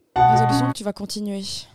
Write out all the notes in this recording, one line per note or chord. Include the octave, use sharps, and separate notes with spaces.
B2 F#5 A5
B2
C#4